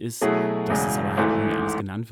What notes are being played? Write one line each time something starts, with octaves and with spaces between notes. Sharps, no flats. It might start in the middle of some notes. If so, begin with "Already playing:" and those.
B2 F#3 A3 E4 G#4
E1 E2 C#3 G#3
G#1 G#2 E3 A3 E4